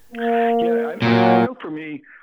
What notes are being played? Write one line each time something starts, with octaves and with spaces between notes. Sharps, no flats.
A#3
A#2 F#3